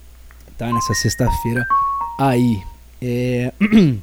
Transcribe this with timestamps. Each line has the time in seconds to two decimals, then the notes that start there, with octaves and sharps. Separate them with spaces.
0.72 C6
0.92 A#6
1.27 A#5
1.56 G6
1.70 C#6
2.01 A#5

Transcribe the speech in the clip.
Tá? Nessa sexta-feira aí. É...